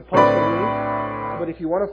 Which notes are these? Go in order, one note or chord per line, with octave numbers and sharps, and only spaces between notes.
D2 A2 C4 B4 D5 B5